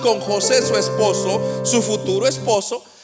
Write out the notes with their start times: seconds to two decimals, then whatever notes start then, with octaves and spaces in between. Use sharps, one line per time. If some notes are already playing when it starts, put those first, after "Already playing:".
Already playing: C3 C5
0.09 E5
0.26 G3 D5
0.43 A4
0.61 C3 C5
0.97 G3
1.33 C3 C5
1.68 G3
2.04 C3
2.40 G3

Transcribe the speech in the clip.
con José, su esposo, su futuro esposo.